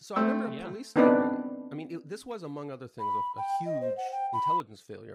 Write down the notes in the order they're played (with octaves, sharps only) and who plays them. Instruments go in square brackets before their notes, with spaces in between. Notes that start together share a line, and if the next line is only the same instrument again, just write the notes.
[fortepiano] A3 C4 E6
[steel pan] B3 C4 D4 D#4 B4 D5
[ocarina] B5
G5
D#5
C5
F#5
G5
B5